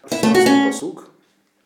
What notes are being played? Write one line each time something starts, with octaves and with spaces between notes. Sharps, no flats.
E4
A3
F#4
C#4